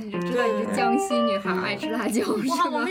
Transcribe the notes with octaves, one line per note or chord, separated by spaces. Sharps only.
F3
C5
G#2
G4
D5
F#3
C2
D#4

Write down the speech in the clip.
你就知道你是对对对江西女孩，爱吃辣椒哇，我们？